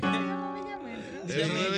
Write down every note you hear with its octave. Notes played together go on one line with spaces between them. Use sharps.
F#3 C#4 D4 F#4